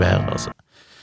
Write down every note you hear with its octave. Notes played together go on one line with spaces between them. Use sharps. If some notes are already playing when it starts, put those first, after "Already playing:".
Already playing: A#1 A#2
G1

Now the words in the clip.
bedre. Altså.